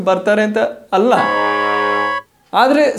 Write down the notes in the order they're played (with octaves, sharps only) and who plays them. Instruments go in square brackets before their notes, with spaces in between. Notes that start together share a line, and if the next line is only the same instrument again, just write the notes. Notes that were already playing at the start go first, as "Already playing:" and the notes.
[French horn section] G#2 [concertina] C#5 B5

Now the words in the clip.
ಬರ್ತಾರೆ ಅಂತ ಅಲ್ಲ. ಆದರೆ